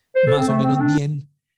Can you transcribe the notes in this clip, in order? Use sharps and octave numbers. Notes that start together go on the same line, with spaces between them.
C5
A4
C4
A3
C4
C4
D4